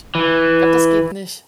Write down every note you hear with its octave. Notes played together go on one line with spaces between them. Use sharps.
E3